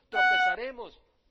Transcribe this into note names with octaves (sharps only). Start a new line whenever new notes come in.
F#5